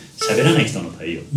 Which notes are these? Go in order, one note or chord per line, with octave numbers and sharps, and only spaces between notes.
A4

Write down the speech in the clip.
喋らない人の対応、